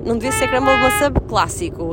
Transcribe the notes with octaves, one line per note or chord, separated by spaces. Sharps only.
A4
G#4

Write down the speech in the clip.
Não devia ser crumble de maçã clássico.